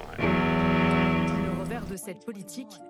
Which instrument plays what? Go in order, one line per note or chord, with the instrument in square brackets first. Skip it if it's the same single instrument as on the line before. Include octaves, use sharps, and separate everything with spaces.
[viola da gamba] E2 F#3